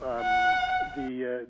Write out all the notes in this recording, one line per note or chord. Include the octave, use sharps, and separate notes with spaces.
F#5